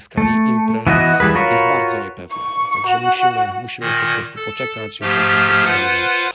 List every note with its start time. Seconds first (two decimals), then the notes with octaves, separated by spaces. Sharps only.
0.17 A3
0.87 E3 B3 F#4 D#5 F#6
1.20 E3 G3 G#4 B4
1.35 F4 F#4 A#4 B4 C#5
2.30 C#6
2.87 F#4
3.80 A#2 D#3 A#6
4.36 A4
5.01 G#2 F3 A3 G4 F6
5.65 F4 B4 C5 F#5